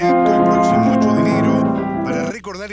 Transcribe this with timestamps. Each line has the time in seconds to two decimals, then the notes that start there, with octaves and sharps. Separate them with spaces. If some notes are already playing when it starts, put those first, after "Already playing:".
Already playing: F3 F4
0.09 C4
0.25 G#3
0.39 F3
0.55 F4
0.70 A2
0.86 C4
1.01 G#3
1.17 E3
1.31 A2
1.47 C4
1.62 G3
1.78 G4
1.94 E4
2.09 B3